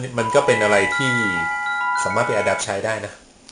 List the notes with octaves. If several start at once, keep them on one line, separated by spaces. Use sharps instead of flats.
B5
G#5
B6
G#5
B6
F6
B6
F6
G#5
G#5
F6
B5
F#6
C#7
F#6
C#7